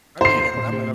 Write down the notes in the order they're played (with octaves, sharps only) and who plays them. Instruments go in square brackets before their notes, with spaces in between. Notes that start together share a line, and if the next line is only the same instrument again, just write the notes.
[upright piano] C5 C7